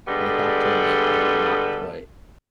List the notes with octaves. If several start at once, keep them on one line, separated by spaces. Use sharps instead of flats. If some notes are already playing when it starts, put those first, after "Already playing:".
D3 G3 G#3 B3 A4